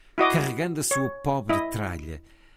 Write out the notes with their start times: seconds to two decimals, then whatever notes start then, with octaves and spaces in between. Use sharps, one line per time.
0.18 E4 F#4 D#5 D6
0.91 C#5
1.49 E4 D#5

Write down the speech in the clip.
carregando a sua pobre tralha,